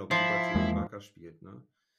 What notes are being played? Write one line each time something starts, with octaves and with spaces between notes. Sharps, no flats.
F3 E4 C7
E2 G#3 A#3